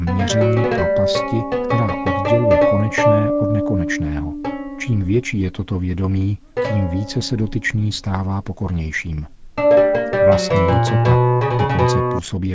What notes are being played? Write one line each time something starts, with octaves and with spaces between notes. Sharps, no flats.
B3
A#3
G3
F#3
C#4
B3
A#3
G3
C#4
B3
C#4
C#4
C#4
D4
D4
C#4
D4
C#4
B3
C#4
D4
A#3
G3
A#3
G3
F#3
E3
A#2
A#2
B2
C#3
B2
C#3
C#3
B2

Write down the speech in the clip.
měření propasti, která odděluje konečné od nekonečného. Čím větší je toto vědomí, tím více se dotyčný stává pokornějším. Vlastní nicota dokonce působí